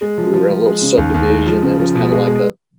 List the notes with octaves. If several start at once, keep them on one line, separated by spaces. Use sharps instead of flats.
G#3
F3
F3
F3
G#3
C#3
D#2
D#2
G#3
F3
C#3
F3
B2
G#3
G#3